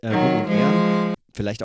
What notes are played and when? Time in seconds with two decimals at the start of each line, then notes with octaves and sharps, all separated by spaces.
0.11 D#3 F#3
0.48 F3 G#3